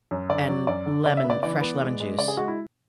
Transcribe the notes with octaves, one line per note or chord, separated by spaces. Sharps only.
F#2
D3 D5
F#3
F#2 D5
D3
C#3 D5
E5
B3
D5
E3 D5
B3
G#3
G#3
C#3 D5
G#4
G#3 F#4
E4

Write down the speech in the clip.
and lemon, fresh lemon juice.